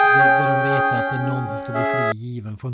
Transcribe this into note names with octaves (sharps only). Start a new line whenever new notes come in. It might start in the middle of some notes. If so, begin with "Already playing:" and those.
Already playing: G#4 G5
C#4
C#4
G#4
C#4
C#4
C#4
G#4 E5